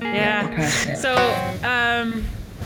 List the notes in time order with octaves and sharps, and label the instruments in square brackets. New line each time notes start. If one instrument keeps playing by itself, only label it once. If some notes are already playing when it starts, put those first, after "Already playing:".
[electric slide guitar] A#3 G#4
[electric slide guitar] F#3 C#5 [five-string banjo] C4 F#4